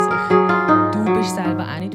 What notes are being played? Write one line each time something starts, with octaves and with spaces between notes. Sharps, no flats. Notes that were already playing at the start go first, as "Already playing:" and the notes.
Already playing: F#3 G#4
A#4
F#3 G#4
F4
G#2 D#4
F#3
G#2